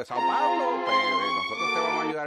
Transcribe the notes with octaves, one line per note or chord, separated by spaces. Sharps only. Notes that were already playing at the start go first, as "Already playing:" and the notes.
C4 F4 G#4 A#5
C6
C#6
A#3 D#4 F#4 A4 D6